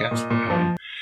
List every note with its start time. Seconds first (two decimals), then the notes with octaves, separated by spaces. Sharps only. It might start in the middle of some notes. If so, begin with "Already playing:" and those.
Already playing: D#5
0.11 A#2
0.30 A#2
0.50 F3